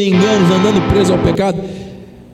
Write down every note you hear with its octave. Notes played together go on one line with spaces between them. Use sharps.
A2 C4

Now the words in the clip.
em enganos, andando preso ao pecado?